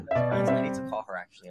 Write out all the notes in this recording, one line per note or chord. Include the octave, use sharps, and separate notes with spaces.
E5
B2 D5
G3 D5
C4 E5